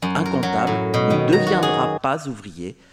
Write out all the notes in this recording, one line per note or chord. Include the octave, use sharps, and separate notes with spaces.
F#2
A#4
F#3
A2
B2
D#3
A#5
F#4
G#4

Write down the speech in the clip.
Un comptable ne deviendra pas ouvrier